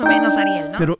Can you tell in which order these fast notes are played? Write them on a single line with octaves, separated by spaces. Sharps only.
D#4 G5 D4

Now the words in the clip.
o menos Ariel, ¿no? Pero